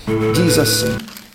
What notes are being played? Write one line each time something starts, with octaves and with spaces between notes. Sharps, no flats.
A2 A4
A4
B4
B4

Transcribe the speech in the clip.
diz assim: